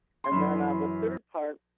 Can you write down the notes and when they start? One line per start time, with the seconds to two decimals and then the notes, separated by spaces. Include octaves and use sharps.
0.24 C6
0.31 F#2 E3 B5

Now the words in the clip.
And then uh, the third part